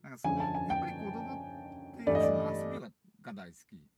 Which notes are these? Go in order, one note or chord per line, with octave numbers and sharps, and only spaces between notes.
F#2 D3 F3 G#5
A5
G#5
G5
G2 E3 A3 D5
D#5
D5